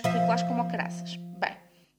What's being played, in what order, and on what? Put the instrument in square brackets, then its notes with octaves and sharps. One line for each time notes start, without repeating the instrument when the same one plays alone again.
[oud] F3 E5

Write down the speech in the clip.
curriculares como o caraças. Bem,